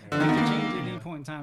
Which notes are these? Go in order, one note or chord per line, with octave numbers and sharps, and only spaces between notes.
D3
D#3
B3
A#3